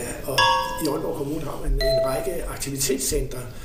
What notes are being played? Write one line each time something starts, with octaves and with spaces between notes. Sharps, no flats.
C5 A#5 B5 C#6 G#6
E5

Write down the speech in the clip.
Og i Aalborg Kommune har man en række aktivitetscentre,